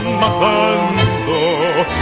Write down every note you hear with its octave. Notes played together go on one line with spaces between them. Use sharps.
F3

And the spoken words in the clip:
matando